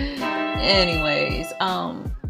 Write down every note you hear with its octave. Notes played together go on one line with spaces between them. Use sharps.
G3 G#3 D#4 E5